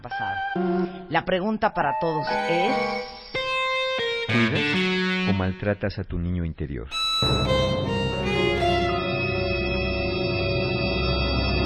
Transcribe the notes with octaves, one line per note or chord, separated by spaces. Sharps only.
G5
F#3 F4
D#5 A5
G#3 B4 G5 G#5 F#6 C#7
G#3 A#3 G#5 C#6
C5
A#4
A2
D3
F#3
E6
C5
A#4
G#4
F5